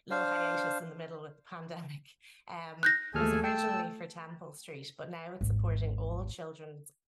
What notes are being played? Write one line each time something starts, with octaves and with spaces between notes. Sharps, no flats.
D4 C5 F5
F#6 G6 A#6
D#2 A3 G#4 A4 G#5 F6
G5 A5 E6
G#1 D#2